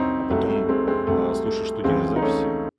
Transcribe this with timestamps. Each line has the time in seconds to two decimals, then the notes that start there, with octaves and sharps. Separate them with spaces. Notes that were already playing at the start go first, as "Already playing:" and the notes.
Already playing: C2 F#3 C4 C#4 D#4 E4
0.30 C2 C3 F#3 A3
0.50 A3
0.69 G#3 C4
0.87 G#3 C4
1.07 C2 C3 F#3 A3
1.45 A3
1.84 C#2 C#3 E3 G#3 C4
2.16 D#4
2.22 A3 C#4